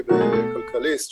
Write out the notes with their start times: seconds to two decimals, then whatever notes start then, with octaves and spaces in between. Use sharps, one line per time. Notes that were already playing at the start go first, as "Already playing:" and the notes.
0.09 B2 F#3 A3 F#4
0.21 G#3 G#4
0.32 A3 A4